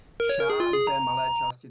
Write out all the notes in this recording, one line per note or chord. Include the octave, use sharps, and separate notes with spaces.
A#4
C#5
A#4
G#4
F4
G#4
A#5